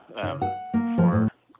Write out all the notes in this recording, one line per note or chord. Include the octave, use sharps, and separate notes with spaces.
C#3
F#5
A#3
F3
A2